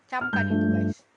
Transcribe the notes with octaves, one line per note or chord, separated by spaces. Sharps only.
F6
G2 G6
F3 A3 D4
G2